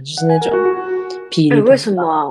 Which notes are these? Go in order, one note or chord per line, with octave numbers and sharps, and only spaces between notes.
F#5
G#5
A#4
F#4
F#4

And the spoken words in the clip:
就是那种噼哎，为什么啊？